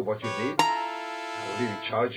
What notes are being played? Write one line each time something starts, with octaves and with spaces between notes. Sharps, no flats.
G4 B4 C#5
E4 F4 A4 A#5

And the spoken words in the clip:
what you did. I will really charge